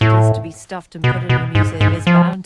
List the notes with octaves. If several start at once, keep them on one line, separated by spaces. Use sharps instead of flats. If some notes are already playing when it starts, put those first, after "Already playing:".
A2
B2
B2
G#2
G#2
F3